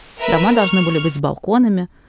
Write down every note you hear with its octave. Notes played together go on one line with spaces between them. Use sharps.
A#4 B4 E5
C#6 F6